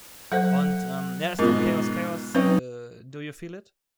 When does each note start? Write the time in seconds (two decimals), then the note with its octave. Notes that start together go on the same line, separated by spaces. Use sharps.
0.32 F#3 A4 C5 F#5
1.39 G#2 B2 F4 A#4
2.35 F#3 C4 C#4 D#4 B4